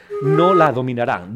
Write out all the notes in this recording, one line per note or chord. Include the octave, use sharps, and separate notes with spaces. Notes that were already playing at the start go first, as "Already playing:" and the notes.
G#4
G4
G#4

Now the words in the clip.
no la dominarán.